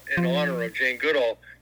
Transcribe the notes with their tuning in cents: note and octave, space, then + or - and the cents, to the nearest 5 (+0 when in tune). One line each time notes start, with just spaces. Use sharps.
F3 -5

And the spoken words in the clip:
in honor of Jane Goodall,